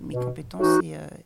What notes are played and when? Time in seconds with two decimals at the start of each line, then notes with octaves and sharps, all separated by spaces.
0.13 B2
0.59 A2 E3 D#4 F#4